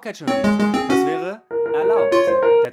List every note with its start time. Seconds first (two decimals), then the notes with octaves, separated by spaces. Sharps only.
0.28 C4 C#5
0.44 G#3 G#4
0.59 G#3 G#4
0.74 C4 G#4
0.89 C#4 F#4
1.51 A#4
1.66 A#4
1.81 A#4
1.96 C#5
2.11 F4 C#5
2.27 C5
2.43 A#4